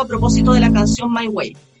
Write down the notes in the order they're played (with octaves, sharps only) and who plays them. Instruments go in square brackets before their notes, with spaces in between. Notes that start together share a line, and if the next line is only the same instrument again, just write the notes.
[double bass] A1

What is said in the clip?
a propósito de la canción My Way.